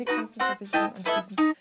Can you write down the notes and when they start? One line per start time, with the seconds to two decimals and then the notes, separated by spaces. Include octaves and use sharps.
0.07 D#4 F#4 B4
0.40 C4 F#4 C5 F#5
0.73 E4 A4 D#5 G5
1.05 B3 E4 A4 E5
1.38 D#4